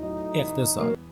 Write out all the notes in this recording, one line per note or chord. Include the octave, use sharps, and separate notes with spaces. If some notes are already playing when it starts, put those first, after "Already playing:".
Already playing: A2 F#3 A3 D#4
F#3 A#3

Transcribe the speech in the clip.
اقتصاد